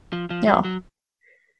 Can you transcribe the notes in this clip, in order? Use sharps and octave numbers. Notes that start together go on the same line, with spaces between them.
F3
F3
F#3
F#3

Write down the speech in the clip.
Joo.